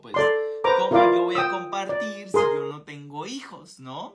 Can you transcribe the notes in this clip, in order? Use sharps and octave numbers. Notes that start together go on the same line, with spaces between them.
A4 D5 C6
B4 C5 A#5 D6
E4 F4 A#4 D5 F5 D6
G5 D#6 E6
D5
G#4 A#4 C6 D#6